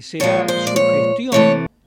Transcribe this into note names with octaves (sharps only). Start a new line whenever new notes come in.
A#2 F3 G#3 C#5
C5
D5
C#5
C3 E3 A3 C#5